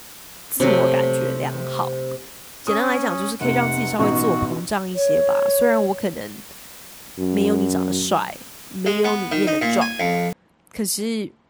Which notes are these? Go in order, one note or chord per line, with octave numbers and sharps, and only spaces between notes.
C3 F#3 A3
C#4 D#6
F1 C3 F#5
A1 B2 D#4 F#4
C#5
F#2
G#3
B3
D#3
D#4
A#2
G#5
F2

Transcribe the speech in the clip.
自我感觉良好。简单来讲，就是可以让自己稍微自我膨胀一些吧。虽然我可能没有你长得帅，没有你练得壮，可是